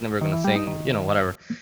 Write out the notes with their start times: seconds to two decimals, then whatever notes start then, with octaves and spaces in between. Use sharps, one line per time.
0.21 D#3
0.33 E3
0.44 G3
0.56 D#4
0.67 D#3